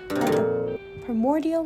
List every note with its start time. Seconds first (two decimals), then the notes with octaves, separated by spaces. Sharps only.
0.10 G2
0.15 C3
0.21 D#3
0.27 F2
0.32 A#2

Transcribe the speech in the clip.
of the primordial